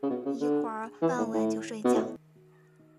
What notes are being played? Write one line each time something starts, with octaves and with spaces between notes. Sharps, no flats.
C#3
B2
C#3
D3
E3
A2
A2
B2
A2